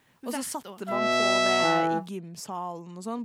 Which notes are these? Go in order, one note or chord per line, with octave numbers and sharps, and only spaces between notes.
B2 E5
E3